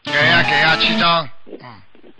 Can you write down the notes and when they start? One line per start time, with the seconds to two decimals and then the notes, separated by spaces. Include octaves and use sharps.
0.07 D4 A4
0.21 B2
0.43 G#3 G#5
0.68 E4 A4
0.84 A3 A#3